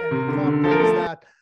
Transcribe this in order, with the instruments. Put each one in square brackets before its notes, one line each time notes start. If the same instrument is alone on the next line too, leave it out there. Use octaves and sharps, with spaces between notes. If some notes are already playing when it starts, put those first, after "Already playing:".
Already playing: [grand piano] A#4
C3
D3
D3
F3 A4
A#4
A3 A4